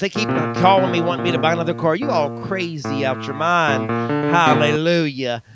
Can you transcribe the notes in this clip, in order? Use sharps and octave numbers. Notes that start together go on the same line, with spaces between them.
A#2
C3
A#2
A#2
C3
A#2
A#2
C3
A#2
C3
A#2
A#2
A2
A2
A#2
D3
D3
C3
A#2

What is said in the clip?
They keep calling me, wanting me to buy another car. You all crazy out your mind. Hallelujah.